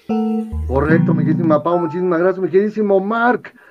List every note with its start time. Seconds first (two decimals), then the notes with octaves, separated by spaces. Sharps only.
0.09 A3 A4 A#4 F#5
0.52 D#2
0.89 C3 D#3 E3 F#3 B3
1.72 A5 E6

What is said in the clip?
Correcto, mi queridísima Pau, muchísimas gracias, mi queridísimo Mark.